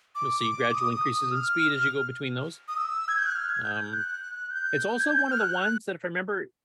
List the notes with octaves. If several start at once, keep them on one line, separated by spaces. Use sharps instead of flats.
D6
D#6
F6
D#6
E6
G#6
G6
F#6
F6
G#6
G6
F#6
G6
G#6
G6
F6
F#6